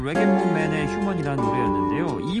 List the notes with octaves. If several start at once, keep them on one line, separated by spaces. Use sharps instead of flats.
G3 C#4 F4 F#4 G#4 A4 F5
G3 D4 F#4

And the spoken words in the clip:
레겐본맨의 휴먼이라는 노래였는데요. 이